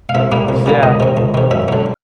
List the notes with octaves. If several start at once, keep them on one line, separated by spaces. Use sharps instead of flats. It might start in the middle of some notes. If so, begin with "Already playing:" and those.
F5
C2 E5
A#2 G3 A#3
C2
A#2 G3 A#3
C#2 D#5
C3 D#3
C#2
C3 D#3
F#2 E5
D3 F#3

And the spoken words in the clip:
Yeah. Yeah.